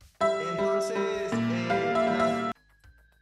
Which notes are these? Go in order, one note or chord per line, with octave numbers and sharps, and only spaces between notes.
G3 E5
G3
G3
A#2
G3 F5
E5
G3
E5